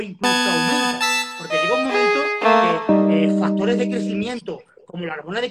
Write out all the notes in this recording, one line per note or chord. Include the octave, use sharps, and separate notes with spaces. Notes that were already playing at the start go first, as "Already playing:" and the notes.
B3 A5 G#6
A5 E6 B6
D#5
G#4
A3 A#3
G3 D#4 D#5